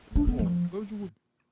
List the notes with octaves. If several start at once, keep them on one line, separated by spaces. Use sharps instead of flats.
D4
B3
F3